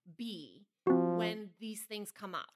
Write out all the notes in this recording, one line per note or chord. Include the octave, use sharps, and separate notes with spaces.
F3 C4 F#4